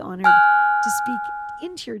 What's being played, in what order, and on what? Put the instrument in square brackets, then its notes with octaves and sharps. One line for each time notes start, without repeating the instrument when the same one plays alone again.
[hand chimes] G#5 F6 F#6